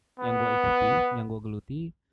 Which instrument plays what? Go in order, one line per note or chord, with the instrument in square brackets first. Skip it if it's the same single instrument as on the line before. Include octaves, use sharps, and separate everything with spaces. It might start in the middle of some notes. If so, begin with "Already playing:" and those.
[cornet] B3